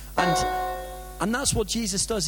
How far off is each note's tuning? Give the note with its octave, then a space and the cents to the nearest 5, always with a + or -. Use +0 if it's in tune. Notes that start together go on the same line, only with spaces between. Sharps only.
F#4 -5 C5 +15